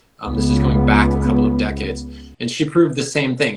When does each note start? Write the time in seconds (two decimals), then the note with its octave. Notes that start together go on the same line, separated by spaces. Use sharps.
0.25 C#2 B3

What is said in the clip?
um, this is going back a couple of decades, and she proved the same thing.